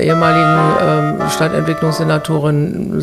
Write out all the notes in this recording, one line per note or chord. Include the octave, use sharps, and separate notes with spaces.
E5
D#5 F5
G3 C4 F4
G#3 C#4 F#4 D5 E5
F#3 A3 D4 F4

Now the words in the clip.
ehemaligen ähm, Stadtentwicklungssenatorin,